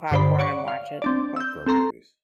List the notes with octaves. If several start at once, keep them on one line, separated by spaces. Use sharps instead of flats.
G2 D3 C5 D5 B5
C#5 D5 F#5 C#6
F5
C4 D4 D5
E6 G6
C4 A4 A#5 C6